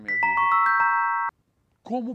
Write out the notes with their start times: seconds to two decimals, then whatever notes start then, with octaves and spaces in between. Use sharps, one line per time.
0.08 B6
0.23 A#5
0.37 C#6
0.52 E6
0.66 G6
0.80 A#5